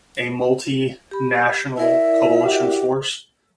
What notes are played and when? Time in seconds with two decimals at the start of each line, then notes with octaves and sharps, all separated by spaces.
1.11 G4 B5
1.77 E4 A#4 D5 E5
2.43 F#4 G4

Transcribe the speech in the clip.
a multinational coalition force